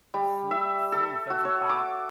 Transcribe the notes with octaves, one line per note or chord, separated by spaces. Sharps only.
G3
E5
A4
F#4
C#5
D6